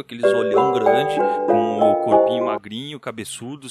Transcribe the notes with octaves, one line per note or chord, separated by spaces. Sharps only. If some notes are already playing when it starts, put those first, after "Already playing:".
G4 B4 D5
G4 A#4 C#5 F#5 B5
A4 D5 G5
D4 F#4 B4
D4 F4 A4 C#5 F5
A#4 D#5 G5
E4 G4 C5 D#5 G#5
F#4